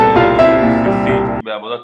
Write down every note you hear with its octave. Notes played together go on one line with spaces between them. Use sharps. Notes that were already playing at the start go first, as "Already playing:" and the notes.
Already playing: C2 A#2 G3 C4 A4 A5
C2 F4 F5
C4 E4 E5
A#2
G3
C2